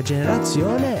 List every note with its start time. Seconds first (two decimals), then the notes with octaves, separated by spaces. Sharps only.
0.24 E3 A#3 D4 E4 F#4
0.69 F4 D#5